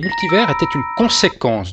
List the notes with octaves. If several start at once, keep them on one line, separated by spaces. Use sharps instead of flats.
A#6
A#5
D7
E6
B5